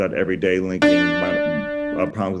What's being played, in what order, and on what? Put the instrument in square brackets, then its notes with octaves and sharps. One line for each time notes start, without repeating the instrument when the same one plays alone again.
[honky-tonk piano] D4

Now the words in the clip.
out every day linking uh, problems